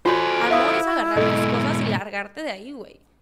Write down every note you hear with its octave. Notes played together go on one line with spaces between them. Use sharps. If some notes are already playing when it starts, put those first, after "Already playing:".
F4 F#4 A4 C5 C#5 G#5
E4 E5 F5 D#6
G#2 B2 A4 D#5